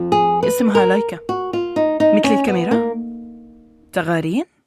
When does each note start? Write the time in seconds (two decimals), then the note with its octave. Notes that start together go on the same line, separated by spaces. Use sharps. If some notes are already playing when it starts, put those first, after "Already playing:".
Already playing: F2 F3
0.12 G#4
0.43 B4
0.75 A#4
1.29 F#4
1.53 F4
1.76 D#4
2.00 D#4
2.24 C#4
2.48 B3
2.71 A#3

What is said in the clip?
اسمها لايكا. مثل الكاميرا؟ تغارين؟